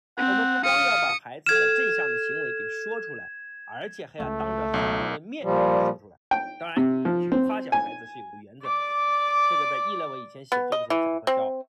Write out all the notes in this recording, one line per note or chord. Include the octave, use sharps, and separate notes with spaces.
C4 F#5
F5 D#6 C#7
A4 F6 G#6 E7
C#2 A3
B1
A#2 F3 G3
G5
C3
F3
C4
G#5
D5 D6
B3
D#5
E3
C4